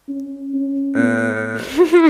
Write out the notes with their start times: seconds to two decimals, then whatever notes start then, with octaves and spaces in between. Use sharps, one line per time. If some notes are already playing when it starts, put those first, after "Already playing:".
0.09 C#4
0.54 C#4
0.98 B3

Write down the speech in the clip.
äh,